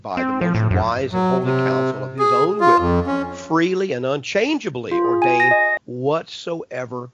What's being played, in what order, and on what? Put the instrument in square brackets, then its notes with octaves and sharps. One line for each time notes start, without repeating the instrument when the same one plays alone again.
[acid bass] C4
F3
A2
F#2
[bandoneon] F#3
C3
G#4
F4
F2
C#4
[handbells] F4
G#4
G#5
A#6
D#5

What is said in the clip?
by the most wise and holy counsel of His own will freely and unchangeably ordain whatsoever